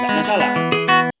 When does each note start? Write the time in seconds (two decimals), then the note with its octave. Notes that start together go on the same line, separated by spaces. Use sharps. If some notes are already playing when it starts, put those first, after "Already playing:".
Already playing: B3 B5
0.09 G#3
0.25 G#3
0.40 B3
0.56 E3
0.72 E3 G#4
0.88 B3 F#4